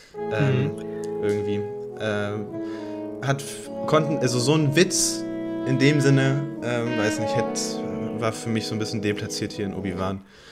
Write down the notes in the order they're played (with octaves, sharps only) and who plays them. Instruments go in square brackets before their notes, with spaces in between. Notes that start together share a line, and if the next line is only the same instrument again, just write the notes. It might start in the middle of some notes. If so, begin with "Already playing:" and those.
[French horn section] A2 E3 A3 G#4
G#4
G#4
B2 G#3
F#4
A2 G#3 E4
D#4
A2 F#3 A3 C#4
D#4
B2 F#3 A3 E4
D#3 F#3 A3
D#4
D#4
D#3 F#3 A3 C#4
B3
B3
D#3 G#3
B3
A2 E3 G#3 B3
B3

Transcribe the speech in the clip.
Ähm, mhm. Irgendwie. Ähm, hat, konnten, also so ein Witz in dem Sinne, ähm, weiß nicht, hätte, war für mich so ein bisschen deplatziert hier in Obi-Wan.